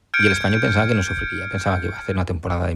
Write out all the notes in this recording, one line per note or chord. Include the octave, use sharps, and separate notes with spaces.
F6 G6 G#6 C#7 D7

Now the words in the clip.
y el español pensaba que no sufriría, pensaba que iba a hacer una temporada de